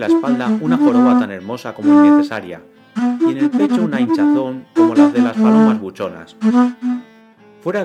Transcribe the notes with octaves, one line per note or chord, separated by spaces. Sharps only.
E4
B3
A3
B3
D4
B3
D4
A3
B3
E4
D4
B3
D4
B3
A3
A3
B3
E4
D4
E4
D4
B3
A3
A3
B3
B3